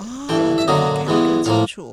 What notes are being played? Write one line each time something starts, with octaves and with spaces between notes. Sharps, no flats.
G2 E3 A3 G5
E5
F#2 D3 F#3 A#3 D#5
G2 E3 G#3 B3
A2 F3 A#3 F5